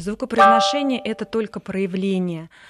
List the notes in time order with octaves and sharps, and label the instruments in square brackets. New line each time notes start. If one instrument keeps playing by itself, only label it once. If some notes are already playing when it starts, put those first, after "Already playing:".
[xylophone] D5 G5 D6 E6 G6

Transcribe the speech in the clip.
Звукопроизношение— это только проявление